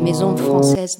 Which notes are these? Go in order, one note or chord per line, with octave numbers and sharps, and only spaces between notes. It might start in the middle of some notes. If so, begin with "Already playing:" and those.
Already playing: B2 D#3
C#3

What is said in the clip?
Maison française